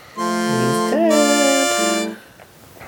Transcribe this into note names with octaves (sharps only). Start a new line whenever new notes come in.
F3 A3 C6
F4 D5
G3 A3 E4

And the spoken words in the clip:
He's dead.